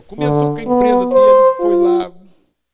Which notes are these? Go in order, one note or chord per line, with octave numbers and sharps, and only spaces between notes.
D3
B3
C5
F4